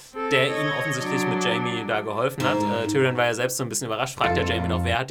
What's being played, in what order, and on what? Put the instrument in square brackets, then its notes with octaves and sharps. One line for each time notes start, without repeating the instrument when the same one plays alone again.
[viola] C4 A4
C#5 D#5
F#3 D4
[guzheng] G#2
[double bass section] F2 [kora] F4 A4